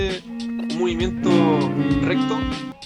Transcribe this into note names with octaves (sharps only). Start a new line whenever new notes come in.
A#3
G2 C#3 F4
D3 C#4
C4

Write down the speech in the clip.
un movimiento recto